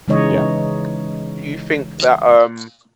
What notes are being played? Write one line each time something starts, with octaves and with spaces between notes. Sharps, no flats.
C#3 E3 G#3 D#4 C#5 D#5